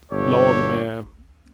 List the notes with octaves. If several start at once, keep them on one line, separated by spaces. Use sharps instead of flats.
G1 G4 A4 C#5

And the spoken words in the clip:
lag med